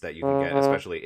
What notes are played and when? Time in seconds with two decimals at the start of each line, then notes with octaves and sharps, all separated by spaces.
0.23 C#3
0.52 C#3